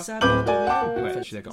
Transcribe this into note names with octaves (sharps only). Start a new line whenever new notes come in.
D1 C4 B4 D6 G6 F#7
F#4 A#4 D5 G#5
F#5 G5 A5 D6
A#3
F#4